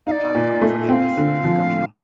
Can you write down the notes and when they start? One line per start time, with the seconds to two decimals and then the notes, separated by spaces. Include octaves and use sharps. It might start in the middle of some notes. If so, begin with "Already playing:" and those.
0.07 D#4 F5
0.11 D5
0.35 A#2
0.62 A3
0.89 C4 G5
0.93 F5
1.17 D3
1.44 F3